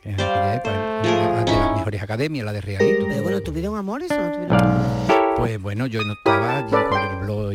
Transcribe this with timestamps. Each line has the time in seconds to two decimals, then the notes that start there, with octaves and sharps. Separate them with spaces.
0.18 G3 C5 D5 F5
0.65 A3 C5
1.04 F3 G#4 A#4
1.47 C#4 D#4 E4
2.79 G3 G#3 G4 A#4 C5 A#6
3.44 D2
4.10 D4
4.50 B1 G#2 D5 F5
5.09 E4 G4 A4 A#4 C#5
5.99 D#6
6.26 E4 G4 A#4 C#5 B5 D#6
6.48 A5
6.72 C#4 A4 B4 D5
6.92 G5 C6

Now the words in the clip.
en, aquella época, de las mejores academias, la de Realito. Pero bueno, ¿tuvieron amores o no tuvieron amores? Pues bueno, yo no estaba allí con el blog